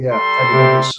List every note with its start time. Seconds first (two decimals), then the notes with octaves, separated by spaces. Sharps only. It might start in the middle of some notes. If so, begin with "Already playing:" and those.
0.10 G3 A4 C6
0.52 C3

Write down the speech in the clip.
yeah, everyone that's.